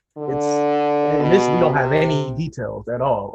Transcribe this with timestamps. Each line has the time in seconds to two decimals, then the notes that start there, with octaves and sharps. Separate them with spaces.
0.18 D3
1.19 B2
1.70 C3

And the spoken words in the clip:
it's and this we don't have any details at all.